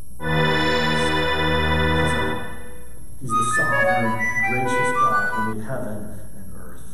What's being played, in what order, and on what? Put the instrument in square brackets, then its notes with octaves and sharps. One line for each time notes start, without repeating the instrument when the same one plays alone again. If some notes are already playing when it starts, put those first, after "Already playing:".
[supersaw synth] D#2 B4 A6
[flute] D#6
A6
C#5
F#5
B5
B6
G5
B4
D6
F#6
B5